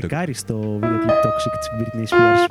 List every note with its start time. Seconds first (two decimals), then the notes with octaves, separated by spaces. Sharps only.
0.83 E4
1.09 D#5
2.12 F4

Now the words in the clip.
Δέκα άριστο βίντεο κλιπ Toxic της Britney Spears.